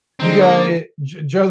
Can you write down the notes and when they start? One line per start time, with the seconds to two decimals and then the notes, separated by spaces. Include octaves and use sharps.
0.20 D3 G#3 C4 D#4
0.41 A#3